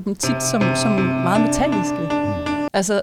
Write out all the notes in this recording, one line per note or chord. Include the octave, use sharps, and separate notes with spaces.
C3
C3
C3
D4
D4
D4
D4